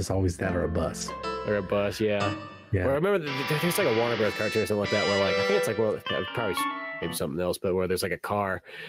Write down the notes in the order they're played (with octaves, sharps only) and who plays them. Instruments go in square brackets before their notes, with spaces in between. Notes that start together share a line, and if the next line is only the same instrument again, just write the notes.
[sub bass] C2
[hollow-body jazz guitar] F3 A3
C5 C#5 C6
[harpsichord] E4 A4
[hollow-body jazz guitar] D2 C#5 [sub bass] G2 [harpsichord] D#4 D5 A5
[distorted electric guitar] E3 G4
[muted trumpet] A4
[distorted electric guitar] G3 D5 [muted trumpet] B5
[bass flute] B4 [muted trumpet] E5
[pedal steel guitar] C5 D5
C#4 A#4
D4 A5 C#6
E5
F3 B3 D5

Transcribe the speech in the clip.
It's always that or a bus. Or a bus, yeah. Yeah. Or I remember th- th- there's like a Warner Bros. cartoon or something like that where like I think it's like well probably maybe something else, but where there's like a car